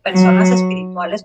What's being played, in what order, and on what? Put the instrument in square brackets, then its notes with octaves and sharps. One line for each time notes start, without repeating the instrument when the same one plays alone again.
[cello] F#3